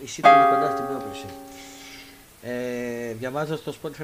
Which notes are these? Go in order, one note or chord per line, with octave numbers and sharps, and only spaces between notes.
C#4 G4 G#4 F5